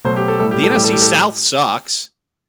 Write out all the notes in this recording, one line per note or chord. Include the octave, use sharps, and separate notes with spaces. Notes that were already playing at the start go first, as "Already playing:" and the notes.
B2 F#3 A3 C5
G4
A4
A2 G3 A4
G4
A4
A2 E3 G3 G4
A4
G4
A4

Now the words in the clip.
The NFC South sucks.